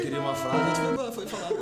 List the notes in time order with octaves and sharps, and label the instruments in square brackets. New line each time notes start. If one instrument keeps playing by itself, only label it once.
[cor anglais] E4
[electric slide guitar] E3 C4 D#4 [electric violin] A#4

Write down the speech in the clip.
queria uma frase, eu foi, foi falado.